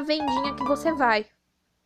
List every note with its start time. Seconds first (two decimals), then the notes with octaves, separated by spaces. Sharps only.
0.20 G#5
0.28 A#5
0.36 B5
0.44 D2 D6
0.61 B5
0.66 D3 D6
0.87 D2 B5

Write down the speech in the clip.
vendinha que você vai.